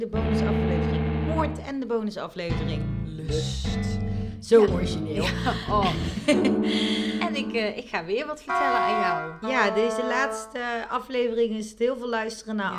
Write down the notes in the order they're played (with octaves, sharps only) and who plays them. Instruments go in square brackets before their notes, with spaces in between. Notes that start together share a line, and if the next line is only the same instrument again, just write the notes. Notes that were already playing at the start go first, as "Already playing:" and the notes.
[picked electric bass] D#2 A3
[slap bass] A1 A2 C#3 G3
C2
D1 G2 A3
F#1 F2 F#3 A3
G#2
A#1 A2
D#1 B2
B1 E2 G#2
[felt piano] G#2 G#3 A3 D4 F#4
[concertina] F#4 F5 G5 B5 D#6
A3 A4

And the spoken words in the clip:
De bonusaflevering Moord en de bonusaflevering Lust. Zo Ja. origineel. Ja. Oh. en ik, eh, ik ga weer wat vertellen aan jou. deze laatste aflevering is het heel veel luisteren naar Ja.